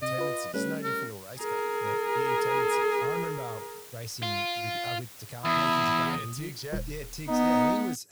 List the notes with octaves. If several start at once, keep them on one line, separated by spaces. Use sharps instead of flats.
C3 D#5
F4 B4
G3 A3 C#4 B4
A#4
G#4 A#4
F4
E2 E4 D#6
D#1
B3 D#4